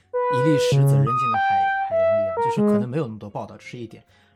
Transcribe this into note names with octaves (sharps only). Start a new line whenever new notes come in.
B4
C#3
D#6
G5
E5
A#4
G#3